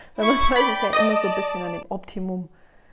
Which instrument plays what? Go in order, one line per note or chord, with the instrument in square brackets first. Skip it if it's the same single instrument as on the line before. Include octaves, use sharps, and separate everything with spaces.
[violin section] E4 C#6
[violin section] D5 G5 D6 [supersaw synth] B5
[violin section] D5 A5 [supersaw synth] D#5